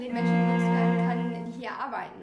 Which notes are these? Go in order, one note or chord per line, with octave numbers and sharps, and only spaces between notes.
F3 A#3